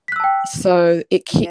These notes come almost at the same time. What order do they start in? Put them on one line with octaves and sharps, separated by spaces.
B6 F#6 E6 A5 G5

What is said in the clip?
So it yeah.